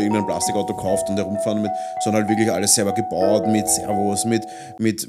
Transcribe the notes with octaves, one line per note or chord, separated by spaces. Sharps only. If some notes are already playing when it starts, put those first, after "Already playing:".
Already playing: F#4 B4 D5 F#5 G5
A#5
F#5
E5
E5
F#5
F#5
G5
F#5
E4 A#4 C#5 E5
F#5
G5
F#5